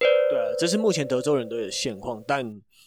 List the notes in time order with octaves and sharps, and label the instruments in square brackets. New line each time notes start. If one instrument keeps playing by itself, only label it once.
[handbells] B4 C5 D5